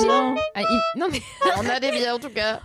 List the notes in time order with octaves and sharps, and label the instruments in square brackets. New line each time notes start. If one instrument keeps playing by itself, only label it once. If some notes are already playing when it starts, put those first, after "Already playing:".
Already playing: [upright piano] A4
[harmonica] C#5
D#5
E5
C#5